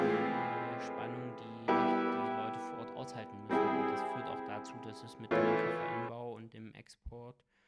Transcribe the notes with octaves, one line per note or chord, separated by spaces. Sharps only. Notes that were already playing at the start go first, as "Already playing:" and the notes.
Already playing: A2 E3 G#3 C4 F4
G3 B3 E4 G4
G3 C4 E4 G#4
E3 A3 C#4 F4